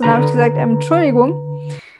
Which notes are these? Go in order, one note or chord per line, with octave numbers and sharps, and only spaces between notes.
D3 B4 A#5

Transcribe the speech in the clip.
Und dann habe ich gesagt, ähm, Entschuldigung,